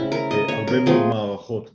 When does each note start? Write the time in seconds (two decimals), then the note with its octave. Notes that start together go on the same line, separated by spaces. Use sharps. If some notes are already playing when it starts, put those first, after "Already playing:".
Already playing: C#3 A3 C4 E4
0.12 A#4
0.31 D#5
0.48 C#5
0.67 A#4
0.86 F3 A3 C4 G#4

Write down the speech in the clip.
הרבה מאוד מערכות.